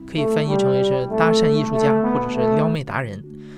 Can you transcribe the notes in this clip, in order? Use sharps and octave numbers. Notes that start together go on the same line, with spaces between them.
A3
G3
A3
A3
B3
A3